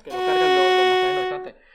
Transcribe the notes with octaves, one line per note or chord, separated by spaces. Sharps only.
F#4